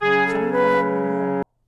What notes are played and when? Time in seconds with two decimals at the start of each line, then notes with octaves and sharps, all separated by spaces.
0.01 C#3 F#3 C#4 G#4
0.26 A4
0.52 B4